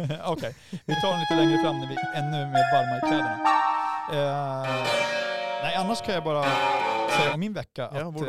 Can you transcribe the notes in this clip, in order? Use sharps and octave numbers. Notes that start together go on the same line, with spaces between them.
G#5
E4
F#5
F5 G#6 A6 D#7
D#4 G5
G5 A5 A#5 C#6 D6 E6
C3
F#3 A#3 D5
F#2 C3
A2
A#2 D3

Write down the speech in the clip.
Okej, vi tar den lite längre fram när vi är ännu mer varma i kläderna. Eh, nej, annars kan jag bara säga om min vecka Ja,